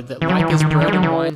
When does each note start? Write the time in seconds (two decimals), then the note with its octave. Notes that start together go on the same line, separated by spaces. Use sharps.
0.22 E3
0.29 F#3
0.40 E3
0.50 D#3
0.60 D#3
0.71 D#3
0.81 E3
0.88 G#3
0.93 F#3
1.03 E3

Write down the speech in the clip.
that like as bread and wine